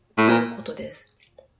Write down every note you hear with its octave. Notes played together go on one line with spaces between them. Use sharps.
A2
A#2